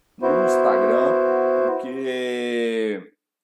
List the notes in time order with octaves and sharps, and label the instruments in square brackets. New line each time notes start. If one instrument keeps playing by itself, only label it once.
[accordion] B3 E4 F#4 C5